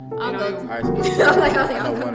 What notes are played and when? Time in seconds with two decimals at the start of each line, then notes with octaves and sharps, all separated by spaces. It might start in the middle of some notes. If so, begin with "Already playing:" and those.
Already playing: C3
0.11 A4
0.82 F2 D3 G3 A#3 F#4
1.00 F#4
1.19 G4
1.28 F#4
1.36 G4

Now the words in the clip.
I'll You know, All To, right, so like, I was like, I I'll know one